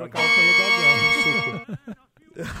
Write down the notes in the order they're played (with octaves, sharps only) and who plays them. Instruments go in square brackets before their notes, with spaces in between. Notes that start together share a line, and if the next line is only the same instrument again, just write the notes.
[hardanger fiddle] A#3 C#6